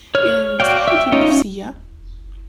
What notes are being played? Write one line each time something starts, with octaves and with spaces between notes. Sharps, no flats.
C#5 F6
F#4 D5 F5 G5
E5 G5
C#4 D#4 F4 D#5